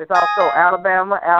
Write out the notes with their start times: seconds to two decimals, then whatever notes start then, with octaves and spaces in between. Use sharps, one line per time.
0.15 G#5 D#6 G#6 A#6
0.40 F5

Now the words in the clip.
it's also Alabama,